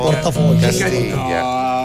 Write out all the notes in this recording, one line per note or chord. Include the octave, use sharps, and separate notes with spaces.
D#3
A1
F#3
B1